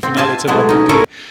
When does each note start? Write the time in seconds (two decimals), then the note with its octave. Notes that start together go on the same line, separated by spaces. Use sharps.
0.03 C4
0.17 F4 E5 G#5 A5
0.47 B2 F#3 G#3 A3 E4
0.69 C#4 D#4
0.89 E4 A4 A#4 C#5 G#5 A#5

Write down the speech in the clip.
Finale etc. pp.